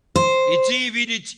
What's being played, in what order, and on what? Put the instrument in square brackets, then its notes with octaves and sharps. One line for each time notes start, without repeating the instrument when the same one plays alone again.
[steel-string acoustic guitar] C5